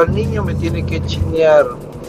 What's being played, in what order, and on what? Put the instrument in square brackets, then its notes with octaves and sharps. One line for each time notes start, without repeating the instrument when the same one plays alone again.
[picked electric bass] B1 F2 C#3 G#3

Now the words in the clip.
al niño, me tiene que chinear